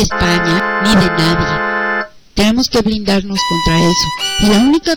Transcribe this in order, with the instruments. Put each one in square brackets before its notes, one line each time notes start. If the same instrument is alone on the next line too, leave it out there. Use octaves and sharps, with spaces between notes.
[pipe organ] G#3 F4 A4 C5 F#6 A6
[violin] B5
G4 F#6